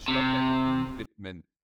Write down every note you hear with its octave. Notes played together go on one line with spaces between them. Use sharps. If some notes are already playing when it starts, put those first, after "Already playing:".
C3